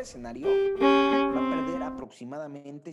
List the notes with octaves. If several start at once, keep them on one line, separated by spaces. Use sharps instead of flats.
G4
C#4 G4
C4